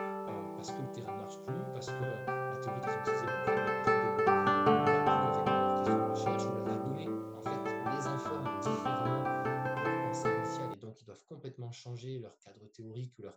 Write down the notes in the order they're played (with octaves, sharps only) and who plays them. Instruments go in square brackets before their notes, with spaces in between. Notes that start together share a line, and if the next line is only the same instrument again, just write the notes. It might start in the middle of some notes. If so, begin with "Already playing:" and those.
Already playing: [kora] G3 A4
E3
G3
G3
C3
C3 C5
C5
C3 G4
G3
G4 A4
C3 A4
C5
G3 A4
C5
A4
G3 A4
A4
G2 G4
D4
D3 A3
A4
G2 C4
G3 C4
A2
G3
A2
A2
G3 E4
A4
G3 G4
E4
G2 E4
D4
G2 A3
C4
C3 E4
G4
C3 A4
C5
C5
E3 A4
E3 A4